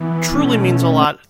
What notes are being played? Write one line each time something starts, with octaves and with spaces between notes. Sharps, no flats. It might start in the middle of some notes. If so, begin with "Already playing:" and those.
Already playing: E3 B3
B2 A3 C#4